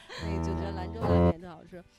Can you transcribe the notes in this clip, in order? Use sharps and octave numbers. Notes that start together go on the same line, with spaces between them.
E2
F2